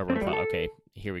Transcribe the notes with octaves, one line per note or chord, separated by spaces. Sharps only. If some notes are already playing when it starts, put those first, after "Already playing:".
C4
A3
G3
F#4
A4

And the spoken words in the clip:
everyone thought, okay, here we